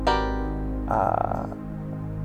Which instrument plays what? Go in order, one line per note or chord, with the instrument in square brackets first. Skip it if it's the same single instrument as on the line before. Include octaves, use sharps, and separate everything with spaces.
[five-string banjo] F#4 G4 A#4 B4 D5